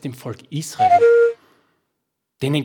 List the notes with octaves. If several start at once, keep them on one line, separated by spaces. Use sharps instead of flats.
F#5
F5
A#4